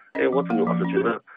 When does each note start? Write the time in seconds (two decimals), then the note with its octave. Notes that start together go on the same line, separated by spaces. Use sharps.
0.15 C#4 D#5
0.33 F3
0.50 A#3 F5
0.67 F3
0.84 C#4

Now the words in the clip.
哎，我怎么老是觉得